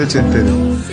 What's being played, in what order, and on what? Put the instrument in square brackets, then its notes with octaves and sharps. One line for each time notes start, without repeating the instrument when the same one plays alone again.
[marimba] D#2 G#3 D4 [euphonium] B3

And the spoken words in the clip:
ochentero.